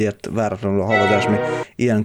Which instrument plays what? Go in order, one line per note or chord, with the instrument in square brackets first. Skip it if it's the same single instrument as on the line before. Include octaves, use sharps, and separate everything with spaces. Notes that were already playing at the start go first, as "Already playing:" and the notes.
[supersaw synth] B2 A#4 [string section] E5 F#5
[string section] D#3